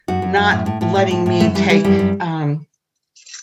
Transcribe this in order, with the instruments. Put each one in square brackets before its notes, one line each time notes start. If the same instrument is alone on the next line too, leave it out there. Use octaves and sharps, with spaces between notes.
[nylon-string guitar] F#2 F#4
F#2
F#2
A2
A2
A2
A2
A2
A2
F#2 A3
E3 G3
E3 G3
F#2 G3
F#2